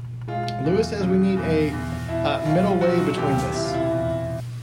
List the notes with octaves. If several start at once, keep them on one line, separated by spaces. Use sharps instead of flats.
G#3 F4
E2
C#3
E2
E2
B2 E4
B1 F4
F#3 F#4
D#2 G4
C3 E4
F4
E4
E2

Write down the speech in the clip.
Lewis says we need a uh, middle way between this.